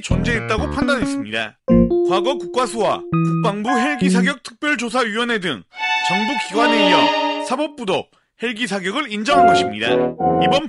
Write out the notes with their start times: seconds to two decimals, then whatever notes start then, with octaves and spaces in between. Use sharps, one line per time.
0.11 E1
0.34 A#2
0.58 D2
0.82 B3
1.02 C#4
1.68 G#1 F3 A#3 C5
1.90 F4
3.12 E3 D#6
3.67 F#5 C6 G#6
4.01 F#3
5.76 F#5 A5
6.54 D4 G#4 D#5 A#5
9.30 A1 F#2 F3 D4 F#4 F5
9.85 E2 B2 C#4
10.19 F#1 E2 C4 A#4 F#5